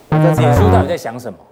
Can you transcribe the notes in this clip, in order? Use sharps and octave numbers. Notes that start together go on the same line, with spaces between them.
D#3
B2
F#2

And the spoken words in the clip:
我在猜，脸书到底在想什么？